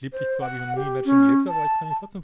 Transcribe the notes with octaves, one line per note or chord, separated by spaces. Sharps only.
C5
F#5
G4
C#4
A5